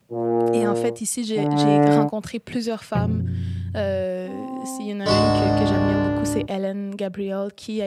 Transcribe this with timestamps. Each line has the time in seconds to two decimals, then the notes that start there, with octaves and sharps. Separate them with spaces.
0.12 A#2
1.37 D3
2.95 F#2 B2 F3
4.26 C4
5.06 G#1 C#2 G#3 D4 F#4 A5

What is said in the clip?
Et en fait, ici, j'ai rencontré plusieurs femmes. Euh, S'il y en a une que, que j'admire beaucoup, c'est Ellen Gabriel, qui a